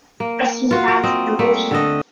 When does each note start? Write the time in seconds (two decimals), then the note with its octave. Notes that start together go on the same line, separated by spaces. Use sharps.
0.20 A#3
0.71 F4 F#4
0.88 A#4
1.03 C4 D#5
1.39 G3 A3 A#3
1.71 D3 A4 D#5